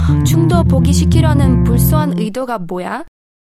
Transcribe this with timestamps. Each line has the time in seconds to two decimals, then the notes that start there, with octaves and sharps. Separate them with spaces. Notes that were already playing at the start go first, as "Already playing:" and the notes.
Already playing: E2
0.09 D3
0.23 B2
0.31 D#3
0.53 E2 F#3
0.66 F3
0.78 E3
0.84 E2
0.90 F3
1.13 B2
1.18 D3
1.26 D#3
1.34 E3
1.43 C#2 F3
1.73 C3